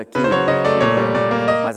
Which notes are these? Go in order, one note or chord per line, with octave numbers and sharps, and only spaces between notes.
C#3 B4
C5
F#3 C#5
C#3 D#5
A3 D5
A#2 C#5
G3
A#2 D5
A#3
D#5